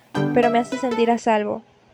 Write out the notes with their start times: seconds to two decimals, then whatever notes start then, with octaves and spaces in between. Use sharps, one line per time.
0.14 D3 G3 B3 D4 G5
0.43 E5
0.72 B4
0.91 A4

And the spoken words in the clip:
pero me hace sentir a salvo.